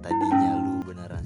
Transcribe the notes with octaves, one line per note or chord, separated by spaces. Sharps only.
E4
D#4
C#4